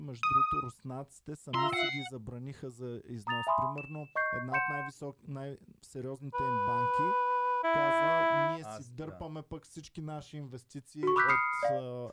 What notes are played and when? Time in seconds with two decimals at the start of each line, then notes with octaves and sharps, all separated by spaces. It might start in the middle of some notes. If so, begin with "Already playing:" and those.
0.23 D#6
1.54 F4 E5 A#5 C6
1.74 F#5 C7
3.27 A#5 D#6 A6 F7
3.47 E5 G#5 B5 C6 D#6
3.78 E7
4.16 D#5 C#6 G6 C7
4.52 F#5 C6 G6 C#7 E7
6.34 B4
7.64 E4
11.03 F#4 C#6
11.16 B5 D6 E6 F#6 G6 B6
11.28 B5 D#6 F6 C7 C#7
11.63 D5 F5